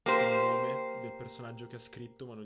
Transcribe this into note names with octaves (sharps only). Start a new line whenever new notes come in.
A#3 G4 C5